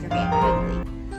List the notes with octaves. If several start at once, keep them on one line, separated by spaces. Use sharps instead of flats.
A#1 F5
G5
A#1 A#4 A#5
C5 C6
A#1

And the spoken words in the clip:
their hand, quickly.